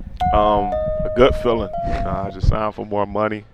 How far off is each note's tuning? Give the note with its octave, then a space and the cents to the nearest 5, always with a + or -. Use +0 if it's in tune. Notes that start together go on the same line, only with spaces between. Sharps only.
F#5 -25
D#5 -5
F5 -30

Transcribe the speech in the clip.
Um, a good feeling. Uh, I just signed for more money.